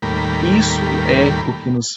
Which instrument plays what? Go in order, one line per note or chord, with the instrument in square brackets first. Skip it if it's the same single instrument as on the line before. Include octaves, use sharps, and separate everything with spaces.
[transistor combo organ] D#2 A2 G3 A#3 B5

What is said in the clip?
Isso é o que nos